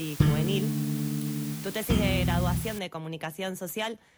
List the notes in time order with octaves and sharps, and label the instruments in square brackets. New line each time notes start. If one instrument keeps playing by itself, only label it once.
[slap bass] D3 D#3 A3
B1 E2 F3 F#3